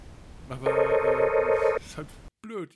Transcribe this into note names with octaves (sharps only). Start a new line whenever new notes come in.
A4 A#4 C5 C#5 D#5